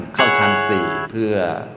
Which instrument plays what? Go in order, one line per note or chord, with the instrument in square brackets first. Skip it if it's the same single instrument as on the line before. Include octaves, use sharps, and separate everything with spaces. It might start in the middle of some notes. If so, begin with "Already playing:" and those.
[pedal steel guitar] E4 G#4 C#5 F#5